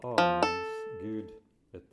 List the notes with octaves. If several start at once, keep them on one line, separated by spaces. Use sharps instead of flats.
F3
A4